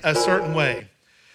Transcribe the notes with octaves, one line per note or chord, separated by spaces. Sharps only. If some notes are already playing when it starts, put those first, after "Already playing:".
F4 A#4 C5 D5 G#5 B5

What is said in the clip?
a certain way.